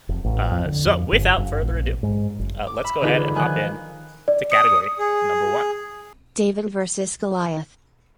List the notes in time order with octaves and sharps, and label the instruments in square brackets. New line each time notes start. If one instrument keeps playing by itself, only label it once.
[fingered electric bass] F1
A1
F2
D3
F2
G1
F#1
A#1
G#2
F#1
[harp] D6
E5 B5
D3 E3 D#4 F4 G#4 B4
D#3 F3 G#5 F#6
[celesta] D5
[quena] D#6 [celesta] C#7
[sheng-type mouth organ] G#4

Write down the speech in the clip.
Uh, so without further ado, uh, let's go ahead and hop in to category number one. David versus Goliath.